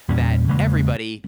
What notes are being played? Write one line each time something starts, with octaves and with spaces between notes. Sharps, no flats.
E2 A#2 G3 C#4
E2 C#3 G#3 A#3